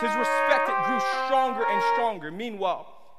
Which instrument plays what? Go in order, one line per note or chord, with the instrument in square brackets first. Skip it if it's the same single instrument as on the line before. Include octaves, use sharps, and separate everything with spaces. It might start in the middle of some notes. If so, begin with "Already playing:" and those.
Already playing: [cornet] D#4
[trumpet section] C#5
[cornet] G4 [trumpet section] C5
[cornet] C4
[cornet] C#4 [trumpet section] A#4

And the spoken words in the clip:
his respect, it grew stronger and stronger. Meanwhile,